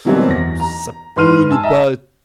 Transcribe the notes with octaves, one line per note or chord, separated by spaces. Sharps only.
B2 E3 F#3 G3 A#3 C4
E2 A#6
A#5
G#2 B4 C6 F6 D#7
G#5 A5 E6
D#5 E5 A5 A#5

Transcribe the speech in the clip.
ça peut ne pas être